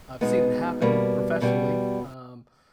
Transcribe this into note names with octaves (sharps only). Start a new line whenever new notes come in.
B2 G#3 B3 D#4
B2 G3 A#3
B2 G3 B3